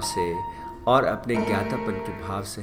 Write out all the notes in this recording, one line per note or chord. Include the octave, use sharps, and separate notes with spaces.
A#5
A3 A#4